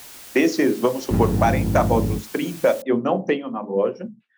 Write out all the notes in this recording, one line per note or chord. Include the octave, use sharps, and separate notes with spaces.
G#1 F#2 A2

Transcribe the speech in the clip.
Desses, vamos supor, 40 rótulos, 30 eu não tenho na loja,